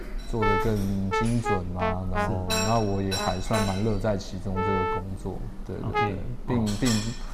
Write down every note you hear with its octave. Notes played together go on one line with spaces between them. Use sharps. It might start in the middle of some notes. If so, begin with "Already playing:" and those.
A4
A4
G#4
A3
G#3
A3
G#3
A3
A4
G#4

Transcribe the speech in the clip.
做得更精准嘛，然后那我也还算蛮乐在其中这个工作，对对对，并并